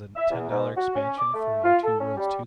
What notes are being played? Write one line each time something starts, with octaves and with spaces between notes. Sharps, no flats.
E5
E2
G#2
F#4
C#4
D6
A3
F4
A4
C#4
G3